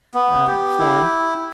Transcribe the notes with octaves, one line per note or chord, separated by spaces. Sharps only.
B3
G4
E4